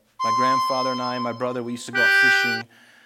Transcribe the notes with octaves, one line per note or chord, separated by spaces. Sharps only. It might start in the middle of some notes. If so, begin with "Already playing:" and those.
C6
G4 F#6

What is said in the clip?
My grandfather and I, my brother, we used to go out fishing,